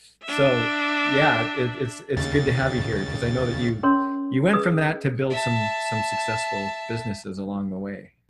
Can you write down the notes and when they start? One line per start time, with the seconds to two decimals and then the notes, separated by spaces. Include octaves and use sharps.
0.23 D4 E5
2.17 D#2 C#3 A6
3.83 C#4 A#4 C#5 C6
4.53 G#4 B4 D#6 E6
5.30 E5 A5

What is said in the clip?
so, yeah, it, it's, it's good to have you here because I know that you you went from that to build some some successful businesses along the way.